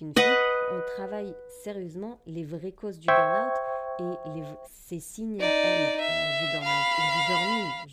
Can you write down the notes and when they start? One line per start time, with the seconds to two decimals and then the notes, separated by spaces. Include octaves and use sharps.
0.16 B4 D#5 F#5
3.08 C5 E5 G5 C#6 G#6
5.40 D#4 D5
6.01 E5
6.63 F5 B5